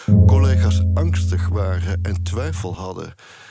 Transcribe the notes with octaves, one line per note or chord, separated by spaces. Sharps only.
F2 G#2